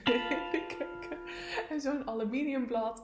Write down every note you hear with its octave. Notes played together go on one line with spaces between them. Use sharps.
F4 B4 F5 A5 B5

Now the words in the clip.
in, de keuken. En zo'n aluminiumblad.